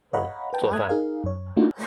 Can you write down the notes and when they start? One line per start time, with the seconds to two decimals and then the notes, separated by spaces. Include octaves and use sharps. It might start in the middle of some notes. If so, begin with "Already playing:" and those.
0.13 C#5 D#5 F5 F#5 A#5 B5
0.53 B4 G5 A5
0.73 D#6 F#6 G#6
0.89 D#4 G#4 A#4 F5
1.24 F#2 C#5
1.57 A3 A#3 D4 D#4 F4 F#4